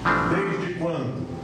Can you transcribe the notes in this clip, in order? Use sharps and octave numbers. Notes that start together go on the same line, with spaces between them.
E3 F3 G3 A3 C4 D4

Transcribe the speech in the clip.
Desde quando?